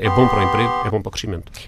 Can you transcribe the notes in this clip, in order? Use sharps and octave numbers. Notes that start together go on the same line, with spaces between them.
B3 G4 C6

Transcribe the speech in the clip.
é bom para o emprego, é bom para o crescimento.